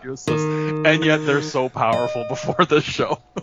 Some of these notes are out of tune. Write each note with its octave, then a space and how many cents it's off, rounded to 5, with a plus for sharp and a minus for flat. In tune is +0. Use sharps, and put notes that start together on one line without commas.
D#3 -15
D#5 -30